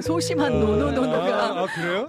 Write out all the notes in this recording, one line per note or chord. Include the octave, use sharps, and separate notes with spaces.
A2 E3 B4
B4
E2 D3 G#4
G#4
A4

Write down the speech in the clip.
소심한 노노노노가 아, 아, 그래요?